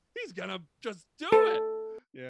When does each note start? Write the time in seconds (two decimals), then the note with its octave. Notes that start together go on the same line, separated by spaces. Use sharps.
1.32 A4